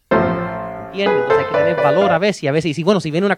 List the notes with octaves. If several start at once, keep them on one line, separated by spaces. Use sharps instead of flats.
A1 A2 F3 A4 C5
G#4 B4
A4 C5
B4 D5
B4 D5
D5 F5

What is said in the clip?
¿Entiendes? Entonces hay que tener valor a veces y a veces, y bueno, si viene una